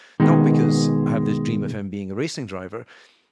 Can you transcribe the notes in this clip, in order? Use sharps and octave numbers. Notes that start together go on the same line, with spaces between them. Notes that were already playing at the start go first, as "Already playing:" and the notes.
B2 D#3 G#3